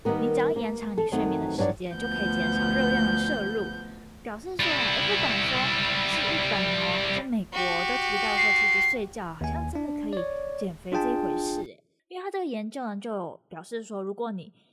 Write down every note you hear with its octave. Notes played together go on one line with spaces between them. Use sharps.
D#3 G3 A#3 B3 A#4
A#3
A4
F#2 D#3 F#3 A3 B3 C4
G2 F#3 D4 C#5 D5
D2 F3 B3 G6
G3 E4
F#4 G4
C7
D#2 G#5
D4
C#5 D5
D4 F4 G#4 G5 A5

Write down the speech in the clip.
你只要延长你睡眠的时间，就可以减少热量的摄入。表示说，诶，不管说。是日本哦，还是美国都提到说，其实睡觉好像真的可以减肥这一回事诶，因为他这个研究呢，就表示说，如果你